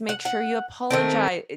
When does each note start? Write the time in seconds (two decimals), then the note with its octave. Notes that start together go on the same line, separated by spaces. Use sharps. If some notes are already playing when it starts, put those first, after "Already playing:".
0.09 F#5
0.25 F#5
0.90 D#3 A3 C4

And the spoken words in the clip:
make sure you apologize.